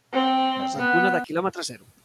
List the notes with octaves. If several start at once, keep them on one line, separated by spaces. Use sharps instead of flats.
C4
B3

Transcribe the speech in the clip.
Vacuna de quilòmetre zero.